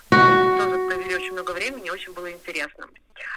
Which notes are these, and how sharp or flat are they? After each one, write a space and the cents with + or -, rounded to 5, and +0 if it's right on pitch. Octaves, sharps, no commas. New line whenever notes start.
F#4 +5